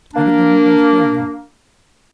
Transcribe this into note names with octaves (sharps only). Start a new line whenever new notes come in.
A#3 D4